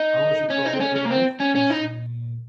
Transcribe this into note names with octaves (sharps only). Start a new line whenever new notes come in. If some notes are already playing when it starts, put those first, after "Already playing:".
Already playing: D#4
C#4
D#4
C4
C#4
C#4
A#3
C4
C#4
C#4
D#4